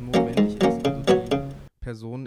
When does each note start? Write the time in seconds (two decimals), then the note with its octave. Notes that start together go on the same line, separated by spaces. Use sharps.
0.14 F#3 A#3 C#4
0.37 G#2
0.61 F#3 A#3 C#4
0.85 C#3
1.08 F#3 B3 F#4 C#5
1.32 C#3